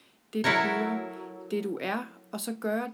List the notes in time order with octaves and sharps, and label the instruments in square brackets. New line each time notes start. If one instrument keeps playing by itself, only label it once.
[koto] F#3 E4 A4 A#4 C#5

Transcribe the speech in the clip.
det, du hører, det, du er, og så gøre